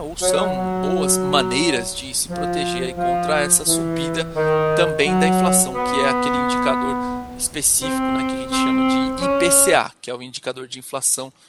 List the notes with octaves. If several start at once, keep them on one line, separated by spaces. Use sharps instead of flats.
F#3
F#3
F3
F3
E3
D#3
F#3
B3
C4
C4
C#4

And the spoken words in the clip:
ou são boas maneiras de se proteger contra essa subida também da inflação, que é aquele indicador específico né, que a gente chama de IPCA, que é o indicador de inflação